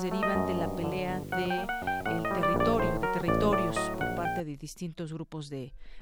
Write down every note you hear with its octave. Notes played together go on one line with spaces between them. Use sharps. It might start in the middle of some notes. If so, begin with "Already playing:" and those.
Already playing: F#3
A3
D#5
F#2
G2
D3
G1
F#3 F#5
G5
A#3
F#5
F#2
G5
A2 F#5
D#5
G3
D5
A#1
D5
A2 C5
F#3 A#4
A1 D5
A2 D5
F#3 D#5
A#1 F#5
G5